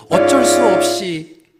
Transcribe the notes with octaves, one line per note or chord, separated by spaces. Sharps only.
G#2 C#4 E4 F4 C#5 D5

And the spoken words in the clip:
어쩔 수 없이